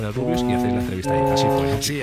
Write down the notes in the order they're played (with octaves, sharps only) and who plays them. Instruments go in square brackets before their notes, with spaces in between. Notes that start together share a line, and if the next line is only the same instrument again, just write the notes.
[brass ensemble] B2
[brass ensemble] C#3 [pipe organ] C5 A5